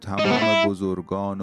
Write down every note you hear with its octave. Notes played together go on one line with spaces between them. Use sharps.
D#4
G3
B3
A3
E4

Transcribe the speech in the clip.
تمام بزرگان